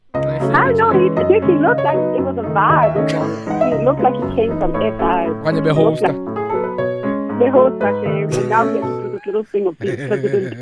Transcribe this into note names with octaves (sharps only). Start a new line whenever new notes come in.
C#2 D#5
C#3 F#3 A3 C#4
F#2
E3 G#3 C#4
F#2 D#5
D#3 G#3 C#4
C#3 D#5
C#5
D#5
F#3 B3 D#4
F#2
D#3 A3 D#4
D#2 D#5
E5
D#3 A3 C#4 D#5
A2
E3 G#3 D#4 F#5
E5
C#2 D#5
C#3 G#3 B3
F#2
E3 B3 D#4
A2 C#5
F#3 A3 C#4
A2
G#3 C#4
B2 D#5
F#3 C#4
A2
G#4
F#3 B3 A4
B4
B2 C#5
G#3 C#4
G#2
F#3 A3
G#2 B4
D#3 A3 D#4
B2
A3 C#4
B2 A4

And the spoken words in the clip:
I know. He, did he look like it was a vibe? he looked like he came from a vibe. The hoster. The hoster shame, and now he has to do this little thing of being president